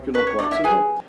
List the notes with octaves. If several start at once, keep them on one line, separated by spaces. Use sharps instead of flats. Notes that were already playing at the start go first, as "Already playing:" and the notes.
C#4 B4
C#5
D4 E4 D5
E4 E5
G#4 B4 G#5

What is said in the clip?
o que não pode. Senão,